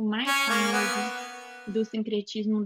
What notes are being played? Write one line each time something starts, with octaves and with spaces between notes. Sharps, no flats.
C#4
A#3
B3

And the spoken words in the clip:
o mais famoso do sincretismo